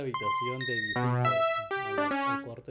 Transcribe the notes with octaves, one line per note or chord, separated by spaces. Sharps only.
C6
A#6
B2
E5
G4
D4
C#4